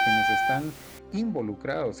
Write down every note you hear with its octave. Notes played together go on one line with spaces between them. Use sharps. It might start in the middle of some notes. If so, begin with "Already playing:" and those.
Already playing: G5